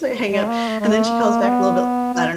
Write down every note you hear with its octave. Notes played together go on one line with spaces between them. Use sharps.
G#3
A#3
A3
G#3
A3
A#3
A#3
B3
B3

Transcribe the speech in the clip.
So I hang up. And then she calls back a little bit, I don't